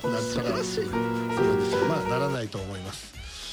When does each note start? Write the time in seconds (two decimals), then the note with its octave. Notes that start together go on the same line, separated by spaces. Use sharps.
0.03 A#2 B4
0.49 F#3
0.93 A#2 A#4
1.29 A#4
1.37 F#3 G4
1.72 B4
1.82 F#3 A#4
2.05 A#4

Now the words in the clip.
なったら。すごいんですよ。まあならないと思います。